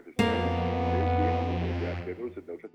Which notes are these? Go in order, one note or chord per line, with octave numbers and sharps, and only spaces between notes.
F2 A#3 B3